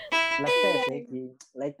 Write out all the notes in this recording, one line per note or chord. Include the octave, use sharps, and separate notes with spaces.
E4
B4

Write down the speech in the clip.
लगता है ऐसे कि लाइक.